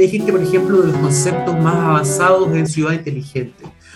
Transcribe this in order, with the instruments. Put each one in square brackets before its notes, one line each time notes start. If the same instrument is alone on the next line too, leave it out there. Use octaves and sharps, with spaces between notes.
[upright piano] E3 [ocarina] F#4
[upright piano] C#4
C#3
B3
[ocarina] F#4
[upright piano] F#3 [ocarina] G4
[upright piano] D4
D3